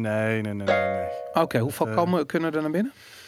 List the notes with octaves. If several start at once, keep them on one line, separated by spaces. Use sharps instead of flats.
B4 C#5 D#5 F5